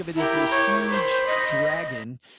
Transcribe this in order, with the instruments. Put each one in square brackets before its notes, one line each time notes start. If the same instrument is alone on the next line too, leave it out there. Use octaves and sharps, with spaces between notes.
[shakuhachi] E4 [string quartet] G4 A#4
[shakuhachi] C#5
[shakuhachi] C5 [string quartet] B5
[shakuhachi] D#5